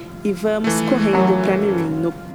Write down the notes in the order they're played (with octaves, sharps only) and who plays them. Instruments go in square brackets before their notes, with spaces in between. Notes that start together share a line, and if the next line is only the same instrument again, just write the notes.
[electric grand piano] E3 A3
[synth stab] F#2 F#3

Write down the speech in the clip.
e vamos correndo para Mirin no